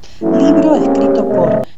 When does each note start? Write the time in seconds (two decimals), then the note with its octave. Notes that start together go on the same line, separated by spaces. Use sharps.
0.22 E3 F#3 A3 C#4 E4
0.74 G#3 A#3 C4 C#4 G4
1.30 G2 C3 A3 D#5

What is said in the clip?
libro escrito por